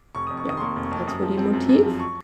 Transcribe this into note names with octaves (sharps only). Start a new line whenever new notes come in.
F1 C#6
D#6
F2
C#6
D#3 D#6
C6
A#3 C#6
F1
C#6
F2
F#2 D#6
F3
C4
F#2
F#2
F3
C#6